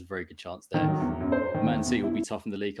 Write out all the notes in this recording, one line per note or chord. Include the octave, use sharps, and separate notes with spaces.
D#3
F#3
E2
F#2
C5
D#3
E2
B2
E4